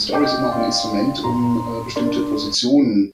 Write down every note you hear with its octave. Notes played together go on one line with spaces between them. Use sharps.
D#5 G5 D6 G6
D5 F5 G5 C6
F2 A#2 A#5 C6
D4 A#4 D5 C6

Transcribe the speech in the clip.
Stories immer auch ein Instrument, um äh, bestimmte Positionen